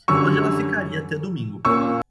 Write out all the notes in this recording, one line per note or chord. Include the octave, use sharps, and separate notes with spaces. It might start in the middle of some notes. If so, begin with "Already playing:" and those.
F#2 D3 G3 C#4 C#6 E6
A#2 A#3 C#4 C#6 E6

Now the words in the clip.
onde ela ficaria até domingo.